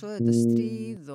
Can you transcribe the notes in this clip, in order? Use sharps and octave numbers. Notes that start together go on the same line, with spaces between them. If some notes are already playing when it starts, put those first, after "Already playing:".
A#2